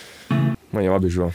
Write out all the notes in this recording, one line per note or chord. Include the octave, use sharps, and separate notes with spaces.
C#3 E3 A3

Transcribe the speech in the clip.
Man jau apbižo.